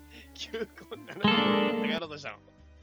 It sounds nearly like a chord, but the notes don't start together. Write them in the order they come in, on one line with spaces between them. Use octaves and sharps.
G#3 A4 A#3 F4 D4